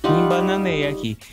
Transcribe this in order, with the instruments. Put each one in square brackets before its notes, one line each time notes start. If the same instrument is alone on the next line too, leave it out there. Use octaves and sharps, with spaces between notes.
[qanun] G3 D#4 F4 F#5